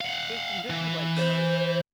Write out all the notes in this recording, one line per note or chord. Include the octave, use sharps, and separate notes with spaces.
F5 F#5
E3
C5